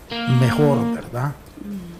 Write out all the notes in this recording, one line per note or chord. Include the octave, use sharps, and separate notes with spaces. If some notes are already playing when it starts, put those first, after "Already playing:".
A#3